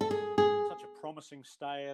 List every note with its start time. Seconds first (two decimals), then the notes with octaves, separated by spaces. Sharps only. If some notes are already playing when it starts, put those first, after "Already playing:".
0.01 A4
0.11 G#4
0.38 G#4